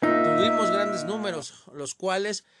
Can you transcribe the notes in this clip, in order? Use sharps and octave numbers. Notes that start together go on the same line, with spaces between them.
A#2 D#4 E5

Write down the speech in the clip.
tuvimos grandes números, los cuales